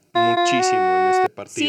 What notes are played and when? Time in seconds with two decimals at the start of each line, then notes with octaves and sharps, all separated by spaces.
0.15 F4
0.37 F4
0.59 F#4